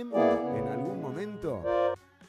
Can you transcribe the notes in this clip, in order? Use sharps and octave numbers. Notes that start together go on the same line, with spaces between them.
A#3 B3 E4 G#4 D5
C#3 B3
G#3
F4 A#4 C5 D5